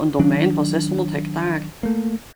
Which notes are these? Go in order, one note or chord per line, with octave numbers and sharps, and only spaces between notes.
D#3 F#3 D4
A3 A#3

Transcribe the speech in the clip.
een domein van 600 hectare.